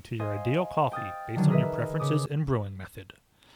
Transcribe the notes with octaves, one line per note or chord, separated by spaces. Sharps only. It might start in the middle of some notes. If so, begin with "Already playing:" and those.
C5 D#5 F5 G#5
G5 D#6 F6 A6
D3 D#3 F#3 D4
G#4 A#4 B4 D#5 E5
C#3 D6 D#6